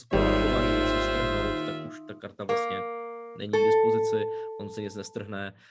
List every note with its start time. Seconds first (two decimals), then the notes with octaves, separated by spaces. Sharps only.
0.13 G#1 D#2 G3 F4 C5 E5
2.49 A#3
3.53 A4